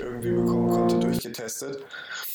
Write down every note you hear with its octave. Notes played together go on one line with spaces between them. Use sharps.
A#2 F3
F4